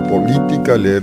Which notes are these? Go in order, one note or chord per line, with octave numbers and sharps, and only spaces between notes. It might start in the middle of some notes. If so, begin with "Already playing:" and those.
Already playing: D3 F#3 B3 F5
D3
F#3 B3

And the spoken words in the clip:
política, leer